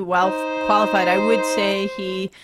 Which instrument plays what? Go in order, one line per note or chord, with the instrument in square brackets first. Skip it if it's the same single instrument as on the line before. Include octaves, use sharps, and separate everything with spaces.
[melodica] D#4 [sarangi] C5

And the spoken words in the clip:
well qualified. I would say he